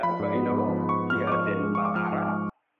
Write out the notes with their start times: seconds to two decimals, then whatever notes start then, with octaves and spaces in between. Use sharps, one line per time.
0.03 F3 B5
0.20 G#2
0.35 B3
0.52 G#2
0.68 F3
0.84 G#2
0.89 C#6
1.00 B3
1.10 F6
1.15 G#2
1.27 D6
1.32 F3 C#6
1.47 G#2
1.63 G#3
1.75 G#2 C#6
1.85 D6
1.96 F3 F6
2.12 G#2
2.28 G#3